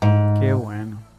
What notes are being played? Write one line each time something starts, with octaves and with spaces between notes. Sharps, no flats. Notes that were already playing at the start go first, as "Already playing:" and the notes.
G#2